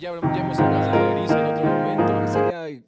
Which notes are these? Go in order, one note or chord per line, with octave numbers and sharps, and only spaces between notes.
F2 C3 D#3
G#2 D#3 C4 F4
F3 G#3 F4 A#4
D#3 A#3 D#4 A#4
D#3 G#3 F4 C5
G#2 F3 A#3 D#4 G#4
A#3 G#4 C5